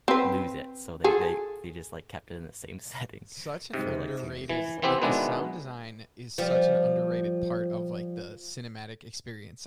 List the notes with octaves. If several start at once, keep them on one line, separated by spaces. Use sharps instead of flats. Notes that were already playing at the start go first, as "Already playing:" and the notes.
C4 B4
G#4 A4
G#2 C3
E3
E3 B3 C4 G4 E5
B2 D#3 G#3 B3 D4 E4
F3 G3